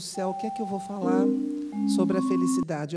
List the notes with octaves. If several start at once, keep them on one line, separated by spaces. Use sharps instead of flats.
G5
G#3 C4 D4 A#4
D4
G#3 C#4
C4 C#6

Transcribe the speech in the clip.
céu, o que é que eu vou falar sobre a felicidade?